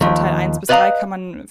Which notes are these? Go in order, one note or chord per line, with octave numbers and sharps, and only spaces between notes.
D#2 F3
B4 D5 D#5 F5 A#5